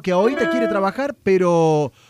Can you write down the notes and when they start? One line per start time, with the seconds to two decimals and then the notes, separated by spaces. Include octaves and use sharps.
0.18 D5
0.24 F#4
0.30 D4
0.36 E4